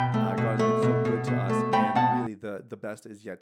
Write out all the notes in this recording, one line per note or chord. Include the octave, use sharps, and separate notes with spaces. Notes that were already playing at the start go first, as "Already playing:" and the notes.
Already playing: B2 G5 B5
A3
B2
A3
B2
B2
B2
A3
A3 G5 B5
B2 F#5 A5